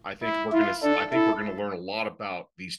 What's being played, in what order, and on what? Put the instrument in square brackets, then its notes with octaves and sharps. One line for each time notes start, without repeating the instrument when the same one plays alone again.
[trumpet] E4
[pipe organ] E4 [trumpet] F4
[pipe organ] D4 [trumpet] A4
[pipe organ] E4 [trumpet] A4